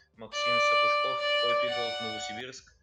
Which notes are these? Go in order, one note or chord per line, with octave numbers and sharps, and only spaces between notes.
D5
D5
F#5